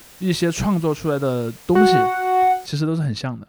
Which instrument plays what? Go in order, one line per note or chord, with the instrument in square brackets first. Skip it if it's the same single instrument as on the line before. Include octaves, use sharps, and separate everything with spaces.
[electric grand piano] F#4 [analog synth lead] F#5